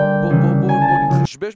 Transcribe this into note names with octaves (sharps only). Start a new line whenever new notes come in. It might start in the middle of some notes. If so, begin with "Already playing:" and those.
Already playing: D3 G3 A#3 G5
C#3 E3 G3
G#5
A5
G#5
C#3 F3